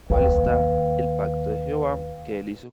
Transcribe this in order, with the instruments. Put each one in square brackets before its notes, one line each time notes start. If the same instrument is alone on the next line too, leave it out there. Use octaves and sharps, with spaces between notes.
[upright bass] D#2 [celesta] B4 F5 G5